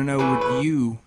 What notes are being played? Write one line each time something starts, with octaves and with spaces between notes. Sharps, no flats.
C#3 E3 A3 B4
B4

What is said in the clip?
to know: Would you